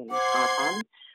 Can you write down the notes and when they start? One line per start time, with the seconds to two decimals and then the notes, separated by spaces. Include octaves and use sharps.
0.11 C5 F#5 C6 D6 G#6 C7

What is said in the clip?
ensemble.